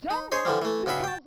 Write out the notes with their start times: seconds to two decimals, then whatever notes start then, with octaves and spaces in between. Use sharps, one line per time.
0.10 D#4
0.32 G#4 C5 C#5 D#5
0.45 D3 E3 F3 G3
0.62 E3 A3
0.86 G2 C#3 F#4 E5 B5
1.04 G5 A5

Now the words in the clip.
Jonah because